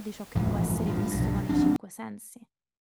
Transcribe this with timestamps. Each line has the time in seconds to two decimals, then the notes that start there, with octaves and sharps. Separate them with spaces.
0.35 A1 G2 E3 F3
0.86 G2 A#2 F3
1.10 B1 G2
1.49 F3 C4 D4